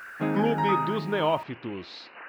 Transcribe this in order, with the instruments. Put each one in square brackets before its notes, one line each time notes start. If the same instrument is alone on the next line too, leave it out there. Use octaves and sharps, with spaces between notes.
[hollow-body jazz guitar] D#2 D#3 G#3 C4 D#4
[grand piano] G#5
A#5
D#6